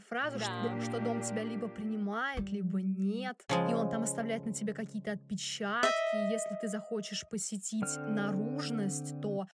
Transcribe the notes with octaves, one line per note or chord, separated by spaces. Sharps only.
A#2 A#3 D4 G4
G3
C#3 F3 G#3
D#5 E5
D3 C4 F6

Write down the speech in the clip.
фраза, да. что, что дом тебя либо принимает, либо нет. И он там оставляет на тебе какие-то отпечатки. Если ты захочешь посетить наружность, то